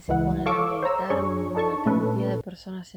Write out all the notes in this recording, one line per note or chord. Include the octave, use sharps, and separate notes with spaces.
C#2 E3 G#3 E4 F#5
A4 C#5 F5 C#6 D6 E6
C5 C#5 A#5 E6
F#2 D4 G#4 C#5 C#6
D4 D#4 A4 A5 C#6
A#2 A3 C#4 A4 B4